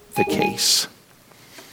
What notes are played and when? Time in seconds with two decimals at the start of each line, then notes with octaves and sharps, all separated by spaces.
0.16 G#5
0.27 G3 A#3 D#4 G4
0.39 G#5